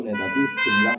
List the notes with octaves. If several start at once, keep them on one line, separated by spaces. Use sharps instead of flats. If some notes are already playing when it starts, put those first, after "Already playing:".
B4
C5